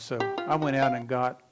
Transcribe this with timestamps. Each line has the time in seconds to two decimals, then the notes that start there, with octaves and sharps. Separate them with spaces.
0.20 G4
0.38 F4
0.62 F#4
0.82 F5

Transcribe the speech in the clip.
So I went out and got